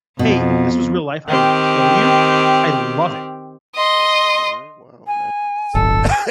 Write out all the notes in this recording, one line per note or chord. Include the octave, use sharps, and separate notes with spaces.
F2 B2
D#3 C4 G4
D#5 C6
G#5
D1 G1 A4